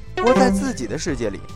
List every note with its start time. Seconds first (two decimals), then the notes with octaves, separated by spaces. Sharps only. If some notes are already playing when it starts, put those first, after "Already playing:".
0.17 F#4
0.27 C5
0.36 G3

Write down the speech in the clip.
活在自己的世界里